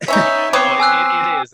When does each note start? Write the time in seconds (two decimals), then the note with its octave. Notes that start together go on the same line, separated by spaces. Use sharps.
0.08 B3 C#4 D#4 C#5 E5
0.53 B3 C4 B4 C#5 D6 D#6 C7
0.80 G#5 E6 F#6